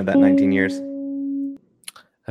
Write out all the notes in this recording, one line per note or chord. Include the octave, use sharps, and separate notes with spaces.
C#4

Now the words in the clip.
of that 19 years. I